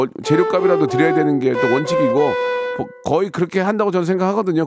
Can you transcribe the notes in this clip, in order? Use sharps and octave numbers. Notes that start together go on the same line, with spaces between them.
A4
G4
F#4
B4
C5
B4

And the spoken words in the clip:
재료값이라도 드려야 되는 게 또 원칙이고 거의 그렇게 한다고 저는 생각하거든요.